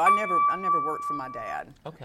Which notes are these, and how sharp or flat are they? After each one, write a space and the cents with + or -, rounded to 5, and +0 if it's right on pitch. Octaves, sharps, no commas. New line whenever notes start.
D6 -25